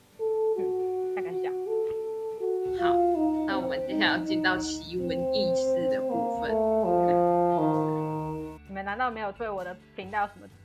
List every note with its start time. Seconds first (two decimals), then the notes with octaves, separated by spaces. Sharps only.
0.20 A4
0.56 F#4
1.31 F#4
1.67 A4
2.41 F#4
2.78 F4
3.15 D#4
3.52 C4
3.89 D#4
4.26 D#4
5.00 C4
6.10 A#3
6.47 A3
6.84 F3
7.58 D#3